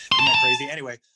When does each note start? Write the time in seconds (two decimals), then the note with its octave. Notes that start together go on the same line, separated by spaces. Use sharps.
0.12 C6
0.19 A5
0.27 A#5
0.34 A5